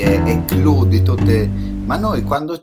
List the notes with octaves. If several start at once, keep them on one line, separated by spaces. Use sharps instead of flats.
E2 D3
F#2
G1 G2